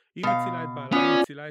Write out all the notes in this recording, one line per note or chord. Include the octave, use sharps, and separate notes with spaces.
B2 F5
B3 C#4 F4 D5